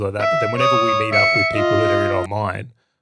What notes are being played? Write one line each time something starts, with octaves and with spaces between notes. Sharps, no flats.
E5
C#5 D#6
E5 C#7
F4 D#5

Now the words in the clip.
like that. But then whenever we meet up with people that are in online,